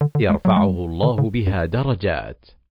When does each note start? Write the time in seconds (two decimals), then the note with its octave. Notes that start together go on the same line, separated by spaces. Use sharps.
0.01 D3
0.15 D3
0.30 G#3
0.45 F#3
0.56 G#3
0.68 F#3
1.03 D3
1.18 C#3
1.47 F#2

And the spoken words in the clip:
يرفعه الله بها درجات.